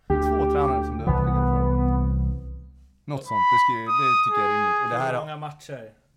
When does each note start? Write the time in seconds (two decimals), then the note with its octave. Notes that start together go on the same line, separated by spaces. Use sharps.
0.10 D2 G4
1.07 C2 E3 B3
3.28 B5
3.88 D#6
4.30 G#4